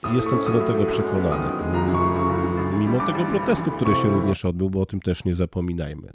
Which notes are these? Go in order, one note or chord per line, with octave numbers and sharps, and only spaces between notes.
A2 D#6
A3
C#6
C#4
F#3 D#6
A2
A3
F#2
G#3
B3
D#3 D#6
F#2
G#3
C#2 A#5
E3
C#6
A3
C#3 C#6
C#2
E3
A1
E3
G3
G2 D6
A1
E3
D2
E3
A3
C3 C#6
D2
E3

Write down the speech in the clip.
I jestem co do tego przekonany. Mm, mimo tego protestu, który się również odbył, bo o tym też nie zapominajmy.